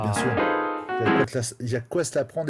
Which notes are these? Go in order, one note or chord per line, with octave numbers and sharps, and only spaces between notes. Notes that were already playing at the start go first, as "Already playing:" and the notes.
D2 A#3 G#5
D#4 F4 G#4 A4 B4 C5
F#4
E3 F3 G#3 C4 F#4